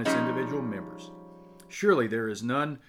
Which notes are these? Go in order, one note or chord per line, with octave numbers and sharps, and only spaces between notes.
F3 G3 C#4 D#4 G#4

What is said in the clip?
its individual members. Surely there is none